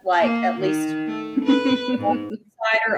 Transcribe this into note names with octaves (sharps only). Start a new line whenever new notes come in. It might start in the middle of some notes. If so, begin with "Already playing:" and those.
A#3
D#3
A3
B4
G#2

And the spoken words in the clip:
like at least one cider